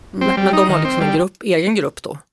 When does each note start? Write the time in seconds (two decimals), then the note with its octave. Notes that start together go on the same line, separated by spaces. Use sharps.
0.21 C4
0.37 G3
0.53 D#4
0.69 D#3
0.85 C4
1.00 G3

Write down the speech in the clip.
Men, men de har liksom en grupp, egen grupp då?